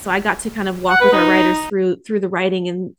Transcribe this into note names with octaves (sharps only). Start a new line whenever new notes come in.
F#5
B4
D#4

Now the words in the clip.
So i got to kind of walk with our writers through through the writing and